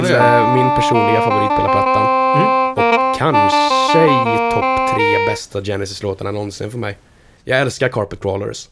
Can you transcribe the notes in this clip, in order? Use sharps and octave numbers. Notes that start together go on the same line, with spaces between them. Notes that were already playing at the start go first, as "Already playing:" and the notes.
D4
D4
A#3
C4
D4
C4
C4
A#3
A#3
C4
D4
D4
C4
D4
C4
A#3
C4
A#4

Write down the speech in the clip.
till eh, min personliga favorit på hela plattan. Mm. Och kanske i topp tre bästa Genesis-låtarna någonsin för mig. Jag älskar Carpet Crawlers.